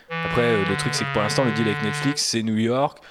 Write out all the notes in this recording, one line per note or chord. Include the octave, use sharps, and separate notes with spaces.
E3
D3
C#3
D3